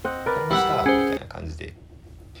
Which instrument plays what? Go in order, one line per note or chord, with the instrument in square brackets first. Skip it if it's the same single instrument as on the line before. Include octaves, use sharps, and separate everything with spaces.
[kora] C4 D#5 F#5
A#4 B4 D5
[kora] G3 [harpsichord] E4 E5 F#5
[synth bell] C#4 C5 [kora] G#4